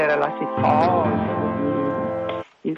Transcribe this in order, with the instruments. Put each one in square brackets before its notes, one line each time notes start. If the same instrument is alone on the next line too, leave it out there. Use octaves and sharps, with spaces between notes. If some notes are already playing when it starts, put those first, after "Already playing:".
Already playing: [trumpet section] A3 C4 E4 G4 C5
[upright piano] A2 C3
G2 A#2
F2 A2
[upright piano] F2 A2 [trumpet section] C4 E4 A4 C5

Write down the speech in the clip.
era la Sifò, il figlio di, il